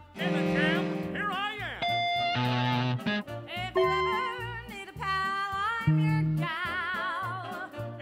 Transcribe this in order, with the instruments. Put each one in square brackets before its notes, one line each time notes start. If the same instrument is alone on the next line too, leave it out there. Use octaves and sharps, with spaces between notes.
[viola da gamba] D#3 F3 G3
[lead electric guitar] F5
B2
G#3
[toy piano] F#4 E5 [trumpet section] C6
[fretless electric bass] D#3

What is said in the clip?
in a jam, here I am. If you ever need a pal, I'm your gal.